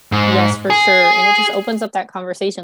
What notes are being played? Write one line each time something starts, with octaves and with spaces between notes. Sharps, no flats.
G#2
G#4